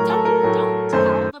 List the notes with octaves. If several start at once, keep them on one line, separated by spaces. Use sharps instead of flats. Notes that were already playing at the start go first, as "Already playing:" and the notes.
Already playing: A2 F#3 A3 A#4
A4
A#4
A2 F#3 A3
F#2 D#3 A3 C5